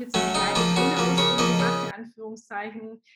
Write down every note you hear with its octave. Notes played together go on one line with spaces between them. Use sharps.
F#3 A3 C#4
C#3 D#4
F3 A#3 F4
C#3 F#4
F3 A#3
C#3 C#5
F3 A#3 D#5
C#3